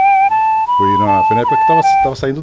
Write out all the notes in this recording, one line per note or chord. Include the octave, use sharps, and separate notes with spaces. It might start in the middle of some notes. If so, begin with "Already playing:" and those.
Already playing: G5
A5
B5
A5
B5
A5
G5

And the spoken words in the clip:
Foi na, foi na época que tava, tava saindo